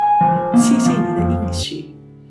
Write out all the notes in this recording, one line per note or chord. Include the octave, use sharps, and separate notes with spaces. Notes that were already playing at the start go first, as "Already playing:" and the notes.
Already playing: G#5
F3
A#3
F3
F2